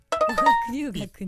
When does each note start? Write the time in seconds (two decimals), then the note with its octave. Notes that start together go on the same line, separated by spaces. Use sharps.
0.12 E5
0.21 D#5
0.29 A5
0.38 D#5
0.46 A#5